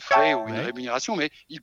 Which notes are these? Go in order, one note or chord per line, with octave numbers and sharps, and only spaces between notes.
C#5 E5 G5 A5